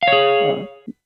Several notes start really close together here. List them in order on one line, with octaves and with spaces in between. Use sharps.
F5 C#5 G#4